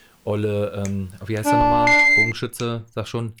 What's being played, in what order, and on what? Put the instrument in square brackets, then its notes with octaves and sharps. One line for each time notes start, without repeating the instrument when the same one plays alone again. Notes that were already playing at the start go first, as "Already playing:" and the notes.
[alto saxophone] D4
[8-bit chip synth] C7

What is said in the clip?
Olle, ähm, wie heißt der nochmal? Bogenschütze, sag schon.